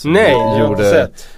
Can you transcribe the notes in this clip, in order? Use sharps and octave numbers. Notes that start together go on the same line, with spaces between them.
D#5
A5
B5
C#5